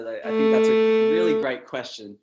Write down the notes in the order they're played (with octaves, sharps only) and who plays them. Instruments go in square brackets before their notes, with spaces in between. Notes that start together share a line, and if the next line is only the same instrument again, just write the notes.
[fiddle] A3